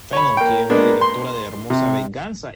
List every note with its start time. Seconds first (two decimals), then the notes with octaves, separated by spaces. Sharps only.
0.13 C#5 B5
0.37 A#3 G5
0.70 G#3 A#3 B3 D4
1.01 C6
1.70 C3